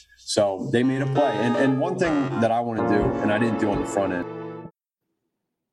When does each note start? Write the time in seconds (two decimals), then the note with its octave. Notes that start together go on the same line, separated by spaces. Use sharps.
0.81 C3
1.15 D#4 G#4 A4
1.54 A4 D5
2.03 F#2 F#4
2.30 G2 F4
2.78 A#2 E3 C#4 F4 A4